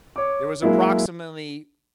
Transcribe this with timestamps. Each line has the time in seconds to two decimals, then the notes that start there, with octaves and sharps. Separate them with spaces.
0.16 C#5 D6
0.62 F#3 G#3 A#3 E4